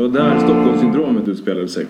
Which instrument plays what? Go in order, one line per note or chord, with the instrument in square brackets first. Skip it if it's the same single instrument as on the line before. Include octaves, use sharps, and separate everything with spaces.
[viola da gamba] D3 F3 [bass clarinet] A#3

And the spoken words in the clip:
Och där Stockholmssyndromet utspelade sig.